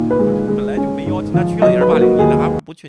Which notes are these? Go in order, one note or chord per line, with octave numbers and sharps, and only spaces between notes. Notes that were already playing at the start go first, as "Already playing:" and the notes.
Already playing: A#2 D#4
B4
G#3
G#3
C#4
G#2
F3
F#3 D#5
B4
A#3
F#4
D#2 G#4